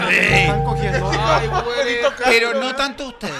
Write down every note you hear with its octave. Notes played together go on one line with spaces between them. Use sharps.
A1 C#3 A#4 G5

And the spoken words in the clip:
nos están cogiendo. ¡Ay, güereja! Pero no tanto ustedes.